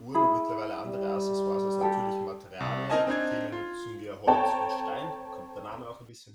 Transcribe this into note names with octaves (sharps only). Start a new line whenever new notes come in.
E4 G#4 B5
G3
G4 A4 G5
C2
C4 D#4 A#4 D#5 G#5 A5
C4 D4 D#4 G#6
F4
C4 A4 C#5 G5 A5 A#5